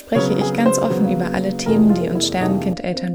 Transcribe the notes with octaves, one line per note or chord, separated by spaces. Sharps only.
C#3 F#3 B3 C#5
G#4
C5
C#3 F#3 B3
F2 C3 E3 G#3 A#4
F4
E4
F2 C3 E3 G#3 D#4